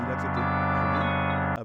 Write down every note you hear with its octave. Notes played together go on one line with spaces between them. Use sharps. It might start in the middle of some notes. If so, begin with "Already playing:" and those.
Already playing: F2 C#3 F#3 B3 D4
D6 E6
C#6 D#6